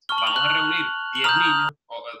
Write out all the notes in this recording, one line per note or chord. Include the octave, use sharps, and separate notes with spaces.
A5 C#6 F6 G7
F#7
F7
F#6 F#7
F#7
A#5 D#6 F6 G6 F7